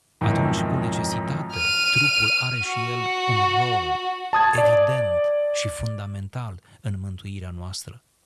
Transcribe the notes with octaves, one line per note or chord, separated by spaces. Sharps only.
B1 F2 G#2 D#3 E3
F6 D#7
F#4
A5 D#6 G#6
D5